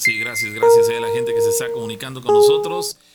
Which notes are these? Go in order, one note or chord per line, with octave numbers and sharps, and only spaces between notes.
C7
A#4
G#4